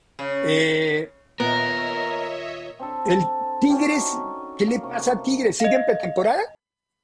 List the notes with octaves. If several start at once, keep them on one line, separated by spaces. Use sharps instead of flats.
C#3
D#2 A#2 B3 A#4 C#5 D#5 E5
C4 D4 A4
C#4 D4 E4 G4
D#4 F#4
A#3 A#4
C3 A#5 C#6
D#5 F5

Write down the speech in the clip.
Eh, el Tigres, ¿qué le pasa a Tigres? ¿Sigue en pretemporada?